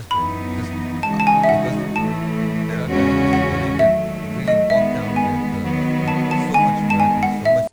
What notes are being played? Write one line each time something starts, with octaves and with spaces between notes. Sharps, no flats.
F#2 E3 B3 D#4 B5
C#3 E3 G#3 D#4 F#4 A5
A5
G#5
E5
F#5
A2 E3 A3 A5
E2 C#3 G#3 C#4 F#4
F#5
D#3 F#3 A3 E5
D#5
D#3 G#3 B3 E5
G#5
D#3 F#3 B3
A5
A5
D#3 G#3 B3 G#5
A5
G#5
F#5
E5